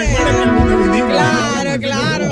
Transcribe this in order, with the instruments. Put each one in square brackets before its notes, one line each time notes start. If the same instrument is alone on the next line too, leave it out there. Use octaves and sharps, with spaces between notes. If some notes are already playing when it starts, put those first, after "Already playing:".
[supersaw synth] B3 E4 F#4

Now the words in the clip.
Recuerda que el lunes vinimos. Claro, claro.